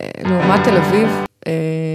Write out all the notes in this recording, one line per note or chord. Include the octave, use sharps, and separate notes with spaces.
F#2
D3 G3 B3
F#2
D3 G3 B3
F#2
D3 G3 B3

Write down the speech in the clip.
לעומת תל אביב uh,